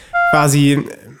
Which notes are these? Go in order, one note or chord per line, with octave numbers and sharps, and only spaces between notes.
F5